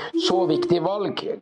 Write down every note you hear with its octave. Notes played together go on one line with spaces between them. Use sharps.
E4
F#4
F4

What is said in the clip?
så viktig valg,